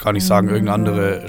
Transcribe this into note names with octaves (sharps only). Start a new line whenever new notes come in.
F#3
G3
F3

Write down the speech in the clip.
gar nicht sagen, irgendeine andere